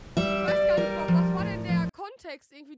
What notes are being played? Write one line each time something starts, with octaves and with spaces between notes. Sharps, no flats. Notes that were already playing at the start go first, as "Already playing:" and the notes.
G3 E5
G3 D5
G3 A#4
F3
A2
F3